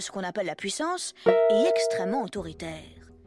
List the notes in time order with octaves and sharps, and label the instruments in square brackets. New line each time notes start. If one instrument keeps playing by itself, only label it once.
[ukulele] A#4 E5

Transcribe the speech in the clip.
ce qu'on appelle la puissance, et extrêmement autoritaire.